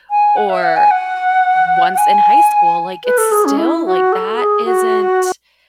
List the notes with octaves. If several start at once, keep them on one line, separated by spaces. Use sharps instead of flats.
G#5
F#5
E5
F#5
G#5
F#5
F#5
G#5
B4
A4
G#4
C#4
E4
F#4
A4
G#4
F#4